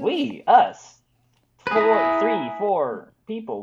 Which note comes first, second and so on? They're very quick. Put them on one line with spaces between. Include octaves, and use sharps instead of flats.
B4 G#4 E4 A#5